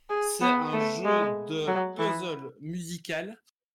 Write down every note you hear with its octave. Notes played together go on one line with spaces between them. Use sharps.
G#4
B3
A3
G#3
F#3
E3